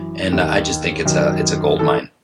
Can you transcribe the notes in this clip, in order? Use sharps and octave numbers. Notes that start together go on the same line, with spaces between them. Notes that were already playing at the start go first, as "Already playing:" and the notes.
Already playing: F#2 E3
D#2 D#3
F#2 D#3
E3 A4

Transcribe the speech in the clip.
And I just think it's a, it's a gold mine.